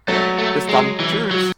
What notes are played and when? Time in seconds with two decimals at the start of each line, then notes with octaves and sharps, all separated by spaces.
0.08 F#3 A3
0.39 A3
0.69 G#3
1.00 E3
1.31 F#3